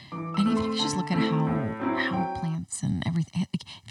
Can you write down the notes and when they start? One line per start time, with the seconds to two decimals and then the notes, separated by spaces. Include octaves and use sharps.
0.12 E3 D6
0.34 E6
0.46 A3 C4
0.57 C6
0.79 D3 A5
1.13 A3 C4 E4
1.47 A2
1.80 F#3 C4 E4
2.13 F#3 G5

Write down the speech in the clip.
and even if you just look at how how plants and everything, eh, like if